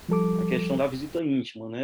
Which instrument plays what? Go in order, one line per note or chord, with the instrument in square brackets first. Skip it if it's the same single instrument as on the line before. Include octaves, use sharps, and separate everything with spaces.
[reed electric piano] F3 G3 A4 D6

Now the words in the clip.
a questão da visita íntima, né?